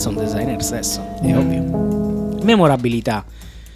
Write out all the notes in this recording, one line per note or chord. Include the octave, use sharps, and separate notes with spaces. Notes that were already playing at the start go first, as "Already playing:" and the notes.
Already playing: G2 D#3 G#3
A3
F2 C3 E3
G#3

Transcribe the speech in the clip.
sound designer stesso, è ovvio. Memorabilità.